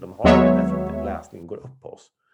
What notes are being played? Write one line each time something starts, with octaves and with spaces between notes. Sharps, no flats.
D#2 F#3 G#3 B3 C#5 E5